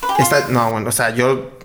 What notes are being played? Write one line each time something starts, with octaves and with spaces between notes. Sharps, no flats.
B4
G4
G#4
F4